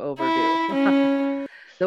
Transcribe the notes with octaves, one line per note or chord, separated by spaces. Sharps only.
E4
C#4